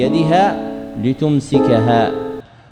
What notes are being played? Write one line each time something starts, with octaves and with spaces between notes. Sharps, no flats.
A3 C#4 D#4
C4 D#4 G#4 A4